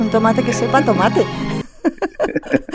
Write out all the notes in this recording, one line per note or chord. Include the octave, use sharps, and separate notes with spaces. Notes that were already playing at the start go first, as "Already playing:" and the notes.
Already playing: C3 F3 G#3 C#6
G#5
A#5
C3 D#3 G#3 C6